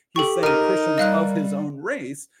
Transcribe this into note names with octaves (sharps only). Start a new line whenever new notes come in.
G4 A4 G5 C#6
D#4 A#4 F6 D#7
G3 D#5 F5 F#6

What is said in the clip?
He's saying Christians of his own race.